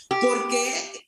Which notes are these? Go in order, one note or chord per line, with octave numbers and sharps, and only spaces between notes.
G4